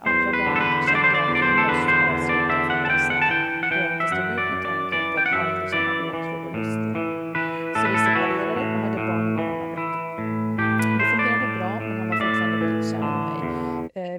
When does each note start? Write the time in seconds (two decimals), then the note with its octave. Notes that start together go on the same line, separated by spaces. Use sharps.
0.06 E2 C5
0.33 B4
0.46 D3
0.56 A4
0.61 B4
0.87 D3 C5
0.95 D5
1.04 C5
1.15 D5
1.28 E2
1.35 D5
1.42 C5
1.58 A4
1.68 D3 B4
1.88 C5
2.09 E2
2.29 D5
2.49 D3 E5
2.70 F#5
2.85 A5
2.90 E2 G5
3.10 F#5
3.22 A5
3.30 E3 G5
3.63 F#5
3.71 E3 G5
4.00 E5
4.11 F#2 F#5
4.38 D5
4.52 F#2
4.65 D5
4.92 E3 D5
5.17 G5
5.26 F#5
5.32 F#2 E5
5.72 E3 D5
6.13 E3
6.54 A2
6.95 E3
7.35 E3 B4
7.75 A2 A4
7.85 B4
7.94 A4
8.06 E4
8.15 E3 F#4
8.57 A2
8.97 A2
9.38 E3
9.77 E3 E4
10.18 A2
10.58 A2 G4
10.79 B4
10.99 A2 C5
11.19 D5
11.40 A2
11.80 A2
12.12 E5
12.20 A2 D5
12.61 E3
13.02 D3
13.42 E2